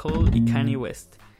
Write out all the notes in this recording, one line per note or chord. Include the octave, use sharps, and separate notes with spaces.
E2
G#2
F#2
C3
A#2